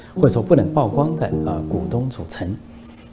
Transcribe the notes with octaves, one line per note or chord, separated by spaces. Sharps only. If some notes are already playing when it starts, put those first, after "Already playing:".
F#3
D#3
A#3
D#2
F#3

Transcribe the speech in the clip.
或者说不能曝光的呃股东组成。